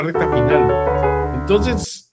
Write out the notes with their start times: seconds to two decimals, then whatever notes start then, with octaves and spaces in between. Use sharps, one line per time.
0.14 D2 F#4 A4
0.32 D4 F#4
0.50 D2 F#4 A4
0.69 A4 C#5
0.86 D2 B4
0.95 C#5
1.03 G#4 B4
1.22 D3
1.59 E1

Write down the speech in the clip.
recta final. ¿no? Entonces,